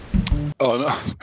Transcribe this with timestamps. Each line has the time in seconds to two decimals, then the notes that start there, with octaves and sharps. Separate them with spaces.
0.14 F3
0.18 D#3
0.31 D3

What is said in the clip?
Oh